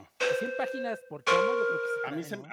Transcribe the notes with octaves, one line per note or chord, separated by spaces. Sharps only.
B4 C5
A#4 C5 C6 C#6